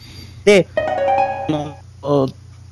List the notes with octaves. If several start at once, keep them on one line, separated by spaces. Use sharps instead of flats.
D#5
F#5
C#5
G5
G#5